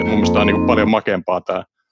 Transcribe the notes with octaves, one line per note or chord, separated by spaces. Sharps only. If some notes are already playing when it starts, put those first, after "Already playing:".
Already playing: F2 A#3
F2
C4
D#4